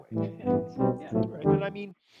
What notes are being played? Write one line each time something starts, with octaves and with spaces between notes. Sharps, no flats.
A2 E3 G3
A1 G2 E3 B3
B1 B2 G3 C4
B1 A2 F3 A3
E2 D3 G3